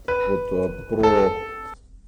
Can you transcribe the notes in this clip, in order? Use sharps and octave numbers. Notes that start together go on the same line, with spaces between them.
B4
A4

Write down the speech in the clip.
вот э, про